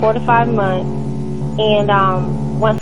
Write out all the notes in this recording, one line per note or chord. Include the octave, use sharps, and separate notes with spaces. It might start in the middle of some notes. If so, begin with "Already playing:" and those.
Already playing: D2
C#3 F#3
D2
C#3 F#3
D2
C#3 F#3
D2
C#3 F#3